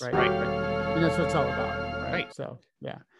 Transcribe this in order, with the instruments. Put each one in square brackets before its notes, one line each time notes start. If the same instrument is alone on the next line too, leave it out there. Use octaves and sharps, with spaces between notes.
[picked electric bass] E1 D#3 G3 [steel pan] F#4 G4 [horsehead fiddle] A4 C#5 [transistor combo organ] F5